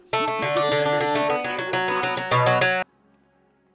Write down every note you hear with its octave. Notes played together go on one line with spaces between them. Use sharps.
A3
A3
D3
D4
D3
D4
D3
A3
B3
F#3
F#3
F#3
B3
F#3
F#3
B2
F#3
F#3